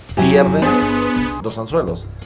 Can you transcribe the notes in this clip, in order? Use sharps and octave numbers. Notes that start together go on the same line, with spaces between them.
F#3 E4 G4 G#5
B3 D4 G#4 C5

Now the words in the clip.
pierden dos anzuelos.